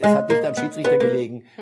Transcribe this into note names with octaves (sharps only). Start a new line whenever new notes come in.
G#3 D#5
A#3
B3
B3 B4
A#3